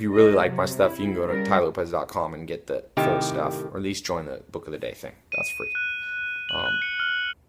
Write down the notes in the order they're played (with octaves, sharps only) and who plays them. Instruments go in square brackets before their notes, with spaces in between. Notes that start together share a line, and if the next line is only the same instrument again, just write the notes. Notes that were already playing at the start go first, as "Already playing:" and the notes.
[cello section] G#3 D#5
C3 F#3
E4
C#3 G3 A#4
[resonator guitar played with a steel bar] A2 C3 D#3 G4
[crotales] D#7
F#6
F#7
F#6
C#7
F6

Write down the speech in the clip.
you really like my stuff, you can go to tailopez.com and get the full stuff, or at least join the book of the day thing. That's free. Um,